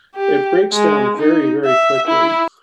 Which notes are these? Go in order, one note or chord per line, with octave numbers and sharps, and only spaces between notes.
G4
G#3
D#4
E5
E4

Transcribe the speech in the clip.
it breaks down very very quickly.